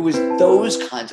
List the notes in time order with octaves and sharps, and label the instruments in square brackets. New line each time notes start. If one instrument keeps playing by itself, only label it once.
[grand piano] C4 E4 [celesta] B4
[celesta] A5
B4
B4